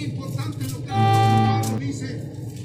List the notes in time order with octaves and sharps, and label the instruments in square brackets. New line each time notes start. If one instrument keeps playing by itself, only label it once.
[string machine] A2 [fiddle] G4